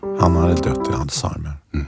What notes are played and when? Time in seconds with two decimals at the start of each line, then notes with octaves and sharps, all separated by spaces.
0.03 G3
0.19 E4
0.35 G3
0.50 C4
0.65 G3
0.80 E4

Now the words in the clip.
Han hade dött i Alzheimer.